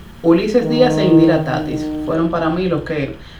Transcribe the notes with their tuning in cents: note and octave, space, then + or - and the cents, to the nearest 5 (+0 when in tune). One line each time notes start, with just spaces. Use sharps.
D#3 -5
D#3 -30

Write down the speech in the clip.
Ulises Díaz e Indira Tatis fueron para mí los que